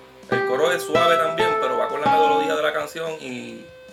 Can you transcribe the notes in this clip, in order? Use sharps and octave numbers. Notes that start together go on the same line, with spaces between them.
G4
E5
A4
C#4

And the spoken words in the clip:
El coro es suave también, pero va con la melodía de la canción y